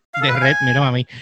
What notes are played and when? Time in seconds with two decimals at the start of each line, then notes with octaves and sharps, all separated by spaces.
0.14 F5
0.21 A4
0.28 B4
0.35 F5
0.42 G#5